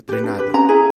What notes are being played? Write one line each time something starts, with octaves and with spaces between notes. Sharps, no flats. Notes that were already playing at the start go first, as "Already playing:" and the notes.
G4 B4
D4
G4 B4
C#4 A#5
E4 G#4